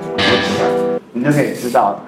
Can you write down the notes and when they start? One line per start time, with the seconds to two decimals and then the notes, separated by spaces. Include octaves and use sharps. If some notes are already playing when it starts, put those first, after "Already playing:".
Already playing: E3 G3 B3
0.19 G2
0.48 E3 G3 B3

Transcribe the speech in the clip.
多强，你就可以知道。